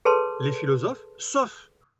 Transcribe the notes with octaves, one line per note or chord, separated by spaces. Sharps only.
G#4 A4 B4 C#5 A5 C6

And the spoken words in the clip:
les philosophes, sauf